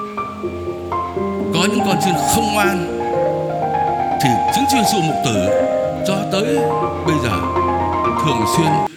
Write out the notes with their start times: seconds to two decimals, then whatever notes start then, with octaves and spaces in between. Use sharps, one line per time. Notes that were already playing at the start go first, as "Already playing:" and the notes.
Already playing: G#3 D6
0.17 G#3 D6
0.43 F2
0.67 F2
0.92 F4 C6
1.16 G3
1.40 G#2
1.66 G#3
1.79 G5
1.90 D3 G#5
2.02 G5
2.14 D4 F5
2.22 G#5
2.27 G5
2.39 D4
2.63 F3
2.88 A#3
3.00 G#5
3.13 D#3 C5
3.25 D5
3.37 D#4
3.49 F5
3.62 A#3 G5
3.74 G#5
3.87 F4 F5
3.99 G5
4.11 D4 G5
4.24 G#5
4.35 A#3
4.48 G#5
4.61 A#3
4.73 F5
4.85 G3 G5
5.09 G3 F5
5.35 C4 D#5
5.47 C5
5.55 D#5
5.58 C4 D5
5.71 D#5
5.83 D#3 F5
6.00 D#5
6.08 D#3
6.16 F5
6.33 D#3 D5
6.45 A#4
6.57 D4 G#5
6.70 C6
6.81 F2 D6
7.06 F2 C6
7.31 C4 D6
7.43 C6
7.55 F3 C6
7.68 G#5
7.80 D#4 A#5
7.93 C6
8.04 A#2 D6
8.17 C6
8.29 F4 A#5
8.42 C6
8.54 G3 A#5
8.66 G#5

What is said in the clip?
Có những con chiên không ngoan thì chính Chúa Giêsu mục tử cho tới bây giờ thường xuyên